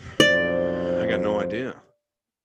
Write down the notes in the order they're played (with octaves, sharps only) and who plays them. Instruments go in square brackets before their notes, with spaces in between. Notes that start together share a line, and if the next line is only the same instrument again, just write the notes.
[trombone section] B1 F2 C5 [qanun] D5